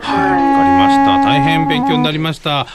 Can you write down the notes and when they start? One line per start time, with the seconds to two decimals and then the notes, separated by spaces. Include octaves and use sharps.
0.07 C#4
1.65 C#4
1.74 B3
1.83 C#4
1.92 B3